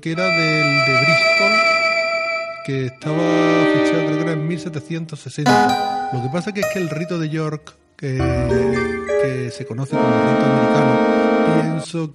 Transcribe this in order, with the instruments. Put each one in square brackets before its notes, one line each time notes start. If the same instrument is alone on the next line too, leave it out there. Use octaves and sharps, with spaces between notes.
[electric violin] E5 D7
[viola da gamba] D4 D#4 G4
[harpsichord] G#3 B3
G5
D#5
[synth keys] E2 E4 D5 F#5 C#6
C2
A#3 G4 G#4
D6 G6 A6 C7
G#4 D5 G#6 B6
[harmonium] A3 A#3 C4 D#4 A#4